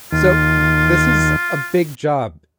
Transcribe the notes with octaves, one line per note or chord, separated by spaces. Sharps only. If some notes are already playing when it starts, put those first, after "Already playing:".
D#2 F4